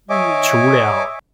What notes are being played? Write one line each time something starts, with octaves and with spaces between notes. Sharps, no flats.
C#5 D#5 E5 G#5 D6